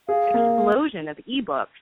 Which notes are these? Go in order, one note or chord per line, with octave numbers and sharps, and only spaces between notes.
G#4 F5
A#3